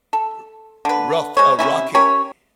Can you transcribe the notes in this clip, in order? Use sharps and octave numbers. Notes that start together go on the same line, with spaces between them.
A4
D3 B4
G#3 C5 C#5
C3 D#3 C#4 E4
C#4 G4 A#4 C#5